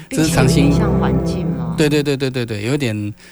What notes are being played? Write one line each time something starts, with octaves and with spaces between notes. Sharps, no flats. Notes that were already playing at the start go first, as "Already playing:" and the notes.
C2 F2 E3 G3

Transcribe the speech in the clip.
这是长新点像环境吗？，对对对对对对，有点